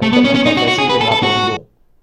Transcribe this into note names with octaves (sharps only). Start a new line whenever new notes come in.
A3
B3
C#4
C#4
D#4
F#4
F#4
G#4
B4
A4
A4
F#4